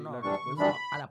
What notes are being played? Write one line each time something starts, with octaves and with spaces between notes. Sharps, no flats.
F#2 E3 G3 D4 C#6
F#2 E3 G3 D4 B5